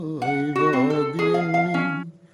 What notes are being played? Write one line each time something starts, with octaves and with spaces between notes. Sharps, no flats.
F#5
F#4
C4
A4
G#4
F5
F5
C#4